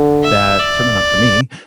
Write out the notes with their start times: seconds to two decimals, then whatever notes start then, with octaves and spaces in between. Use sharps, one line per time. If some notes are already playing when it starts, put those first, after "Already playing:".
Already playing: D3
0.24 E5
0.60 D5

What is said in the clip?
that certainly not for me,